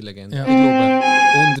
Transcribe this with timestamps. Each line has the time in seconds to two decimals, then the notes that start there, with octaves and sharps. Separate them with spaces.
0.45 C4
1.03 G#5